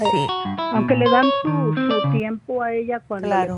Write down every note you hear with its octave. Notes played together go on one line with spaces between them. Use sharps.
A#5
F#4
G2
E4
B2
A#2
C5
C#5
D#3
C4
D5
C#3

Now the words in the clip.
Sí. Aunque le dan su, su tiempo a ella cuando Claro.